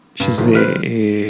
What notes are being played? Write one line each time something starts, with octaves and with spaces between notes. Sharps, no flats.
G2
A2 D#3 F3 F#3
C4 B4 F6 B6 D#7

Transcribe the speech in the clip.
שזה